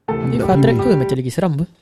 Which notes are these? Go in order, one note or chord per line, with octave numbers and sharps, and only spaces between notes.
D2 C3 E3 A3 A4
G3 G4
G3 G4